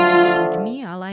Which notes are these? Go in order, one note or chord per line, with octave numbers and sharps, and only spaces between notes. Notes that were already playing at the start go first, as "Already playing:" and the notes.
Already playing: D3 F3 A3 F4